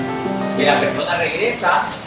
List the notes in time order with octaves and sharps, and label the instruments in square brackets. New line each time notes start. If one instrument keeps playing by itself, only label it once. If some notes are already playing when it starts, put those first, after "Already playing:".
Already playing: [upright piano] C3 [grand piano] F4 G4
[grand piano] A4
[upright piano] G3
[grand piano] D#5
[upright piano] C3
[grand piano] D5